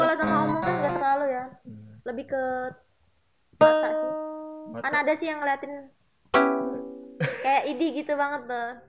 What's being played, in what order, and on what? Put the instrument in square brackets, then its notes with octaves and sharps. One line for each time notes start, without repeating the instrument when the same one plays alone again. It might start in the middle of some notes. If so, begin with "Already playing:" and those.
[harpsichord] G#2 C#3
B5
C3 F#3
F3
[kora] D#4
[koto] B3 C#4 E4 G4 B4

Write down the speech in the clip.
kalau sama omongan nggak terlalu ya. Hmm, lebih ke mata sih mata. kan ada sih yang ngeliatin kayak idi gitu banget tuh.